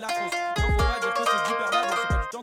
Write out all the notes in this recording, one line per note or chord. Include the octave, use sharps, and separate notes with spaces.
F4
F4
G#4
A#3 C#5 F5
A#3
C#5
A#3 C5 D#5
A#3
F4 D#5
C#5
A#3 C5 D#5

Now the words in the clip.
la France. Non, faut pas dire que c'est du père d'avance. C'est pas du temps